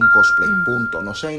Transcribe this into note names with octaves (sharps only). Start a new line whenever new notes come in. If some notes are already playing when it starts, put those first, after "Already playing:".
F6